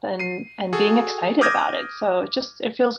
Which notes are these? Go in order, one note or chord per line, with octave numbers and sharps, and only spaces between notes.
C7 D#7
F#4 G#4 A4
D6 D#6 F6 G6 G#6 A#6